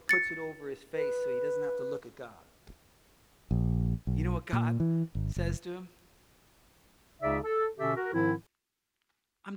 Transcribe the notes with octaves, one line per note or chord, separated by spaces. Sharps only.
A6 C#7
B4
A#1
B1
A#2
E3
G#1
F#1
C#2 C#3 D#4 D5 E5
A4
B2 D3 C#4 G4 A4 E5
F#4 A#4
G#2 D#3 F3 C4 E4